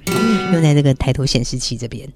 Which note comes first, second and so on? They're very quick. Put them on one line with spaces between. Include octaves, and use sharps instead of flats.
G3 F#4 B3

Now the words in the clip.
嗯，用在这个抬头显示器这边。